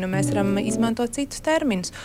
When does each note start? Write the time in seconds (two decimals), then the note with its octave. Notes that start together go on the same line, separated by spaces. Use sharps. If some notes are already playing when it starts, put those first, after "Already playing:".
0.13 C#3 D4
0.23 B2 C#4
0.32 A2
0.41 B2 D4
0.67 A3